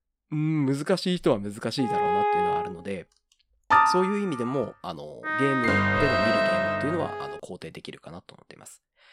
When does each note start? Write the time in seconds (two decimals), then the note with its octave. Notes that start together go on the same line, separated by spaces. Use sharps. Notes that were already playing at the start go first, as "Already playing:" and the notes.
1.80 G#4
3.70 A5 A#5 D6 D#6 F6 A6
5.25 D#4
5.64 G1 C7
5.97 C5 E5
7.01 G#4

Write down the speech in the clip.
難しい人は難しいだろうなっていうのはあるので、そういう意味でも、あの、ゲームでの見るゲームっていうのは、あの、肯定できるかなと思っています。